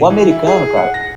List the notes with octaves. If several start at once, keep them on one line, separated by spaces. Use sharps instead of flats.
E3
E4
G#4
F#5
A#6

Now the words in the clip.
O americano, cara,